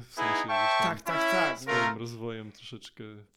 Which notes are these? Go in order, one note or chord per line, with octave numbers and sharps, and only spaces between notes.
B3 D#4 E4 G#4
C5 E5 G5 A5 C#6
C#4 E4
A3 F4 A#4